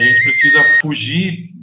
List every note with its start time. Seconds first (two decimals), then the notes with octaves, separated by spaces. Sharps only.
0.01 A#6
0.21 C7
0.41 A#6